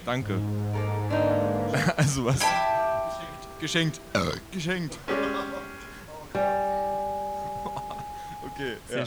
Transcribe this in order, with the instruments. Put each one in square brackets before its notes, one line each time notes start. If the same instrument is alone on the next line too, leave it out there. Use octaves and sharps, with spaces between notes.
[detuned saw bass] G#2
[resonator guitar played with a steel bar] A#3 A4 A#4
[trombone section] D3 A#3 B4 [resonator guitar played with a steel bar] D4 D#4
[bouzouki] E4 G4 E5 A5
[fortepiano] G3 G#3 C#4
[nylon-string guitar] G3 [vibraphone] G#5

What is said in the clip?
Danke. Also was? Geschenkt. Geschenkt. Geschenkt. Okay, Sehr ja.